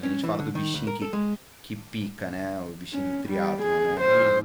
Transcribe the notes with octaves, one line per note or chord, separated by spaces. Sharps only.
C#4
E3
D3
D#3
D2
A#4
A4
G#3
C#4
G3
G#4
C5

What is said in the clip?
Que a gente fala do bichinho que que pica, né? O bichinho do triatlon, né? Aham.